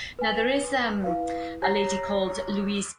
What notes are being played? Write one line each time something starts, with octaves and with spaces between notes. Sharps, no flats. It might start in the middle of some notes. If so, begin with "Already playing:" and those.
B4 G#5
E4 B4 F5
G4 C#5 A#5 A#6 C7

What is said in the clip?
Now there is, um, a lady called Louise